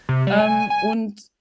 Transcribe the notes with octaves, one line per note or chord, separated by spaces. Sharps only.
C3
G3
G#5
G#5